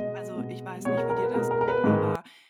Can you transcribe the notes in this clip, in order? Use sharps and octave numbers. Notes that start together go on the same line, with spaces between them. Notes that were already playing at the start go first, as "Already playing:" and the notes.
Already playing: B2 G#3 D#5
B2 G#3
B2 G#3 C#5
A#4
A#4
B4
B2 G#3 A#4
A#4
A#4
B4
G#2 D#3 G#3